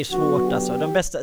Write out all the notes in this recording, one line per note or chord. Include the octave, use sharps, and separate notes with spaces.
D3 F#3 B3 F#4
G4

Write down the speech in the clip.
är svårt alltså. De bästa,